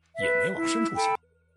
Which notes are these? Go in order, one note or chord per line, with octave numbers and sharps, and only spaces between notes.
B4 E5
E4
A4 G5 B5